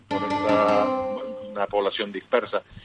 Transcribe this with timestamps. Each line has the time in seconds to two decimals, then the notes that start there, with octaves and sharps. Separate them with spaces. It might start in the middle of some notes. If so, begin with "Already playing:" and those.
0.11 D4
0.30 D4
0.49 D4
0.68 C4